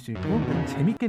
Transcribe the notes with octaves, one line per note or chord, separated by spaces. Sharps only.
F#2
D#3
E2
B2
C#3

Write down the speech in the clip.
수 있고 네. 좀 재밌게